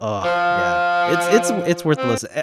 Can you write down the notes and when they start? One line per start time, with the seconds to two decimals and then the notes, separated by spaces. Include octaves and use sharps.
0.24 F3
1.97 C4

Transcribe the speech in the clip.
Oh yeah, it's it's it's worth the listen.